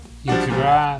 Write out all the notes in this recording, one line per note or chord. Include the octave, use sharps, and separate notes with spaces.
F3 G3 D4 F#4
A#2 F3 G3
G#5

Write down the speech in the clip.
игра.